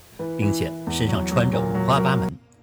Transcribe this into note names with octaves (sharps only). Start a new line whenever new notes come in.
E3 B4
E3
E3
E2
F#3
F#3
A#2 A#4
F#3
F#3 A#4